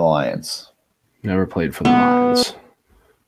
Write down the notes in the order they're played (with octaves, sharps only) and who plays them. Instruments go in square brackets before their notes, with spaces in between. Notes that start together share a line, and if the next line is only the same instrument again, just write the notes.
[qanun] B3